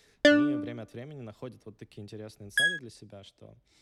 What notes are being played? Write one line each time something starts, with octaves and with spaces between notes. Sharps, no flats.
D4
G#6